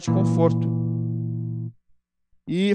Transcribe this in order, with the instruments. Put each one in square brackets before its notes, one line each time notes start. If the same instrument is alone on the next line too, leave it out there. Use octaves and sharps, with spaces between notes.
[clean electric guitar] A#2 E3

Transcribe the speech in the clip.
de conforto. E